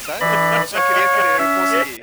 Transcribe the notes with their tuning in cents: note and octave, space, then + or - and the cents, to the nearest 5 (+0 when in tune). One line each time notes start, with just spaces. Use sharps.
E3 +5 D5 +30 B5 +0
C#5 -10 F5 +35
C#4 +30 E5 +5